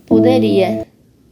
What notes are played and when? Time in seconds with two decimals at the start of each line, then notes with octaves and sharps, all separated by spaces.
0.11 A2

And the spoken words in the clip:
Poderia.